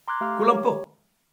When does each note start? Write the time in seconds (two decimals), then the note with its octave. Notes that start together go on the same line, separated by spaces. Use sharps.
0.08 A#5 C6 D6 F6 F#6 G#6
0.21 A3 G4 F5 A#5 D6 F6
0.46 G4 C#5